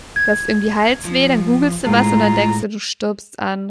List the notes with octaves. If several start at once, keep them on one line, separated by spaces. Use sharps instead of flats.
G#6
F3
A2 G#3 F4 A#5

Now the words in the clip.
Du hast irgendwie Halsweh, dann googelst du was und dann denkst du, du stirbst an